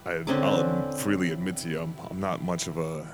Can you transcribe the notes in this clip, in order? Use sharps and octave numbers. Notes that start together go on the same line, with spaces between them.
D3 C4 C#4 D6